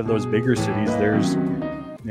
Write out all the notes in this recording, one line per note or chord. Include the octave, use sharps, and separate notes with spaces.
B2 G#4
A2 E3
A#3 B4 D#5
C3 D#3 F#3 B3 C#4
D#4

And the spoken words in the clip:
of those bigger cities, there's you